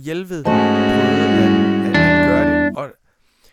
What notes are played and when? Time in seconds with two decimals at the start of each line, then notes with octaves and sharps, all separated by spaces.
0.45 G#2 A3 C#4 F#4 C5 D#5 G#5 A5
1.30 G3 E4
1.94 E2 D4